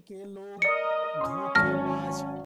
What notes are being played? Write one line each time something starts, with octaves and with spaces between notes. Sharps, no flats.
A#4 D5 D#5 C#7
C#4 C6 D#6
G#1 F#3 A5 F6 A#6